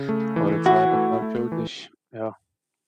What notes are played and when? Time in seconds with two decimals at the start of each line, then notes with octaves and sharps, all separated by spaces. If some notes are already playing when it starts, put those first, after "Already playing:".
Already playing: C#3
0.09 A3
0.36 E3
0.66 E4 F#4
0.93 A3
1.22 A3
1.52 E3